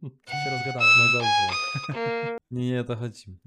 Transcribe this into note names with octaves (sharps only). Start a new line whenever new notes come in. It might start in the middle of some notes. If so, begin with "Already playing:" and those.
F#5
E6
G#5
D#6
A#3